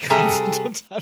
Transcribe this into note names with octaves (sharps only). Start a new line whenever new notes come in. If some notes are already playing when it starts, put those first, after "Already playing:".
C3 G3 G#4 A4 A#5